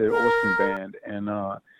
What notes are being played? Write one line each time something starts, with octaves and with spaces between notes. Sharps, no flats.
A#4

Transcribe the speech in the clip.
They're an awesome band and uh,